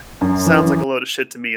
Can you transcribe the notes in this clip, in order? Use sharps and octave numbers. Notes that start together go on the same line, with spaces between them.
F#2
E3